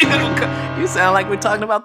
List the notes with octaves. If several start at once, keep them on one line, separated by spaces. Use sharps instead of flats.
F#1 C3 C#4 D#4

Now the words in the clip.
you sound like we're talking about